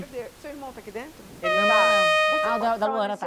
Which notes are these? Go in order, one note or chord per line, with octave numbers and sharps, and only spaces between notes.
D#5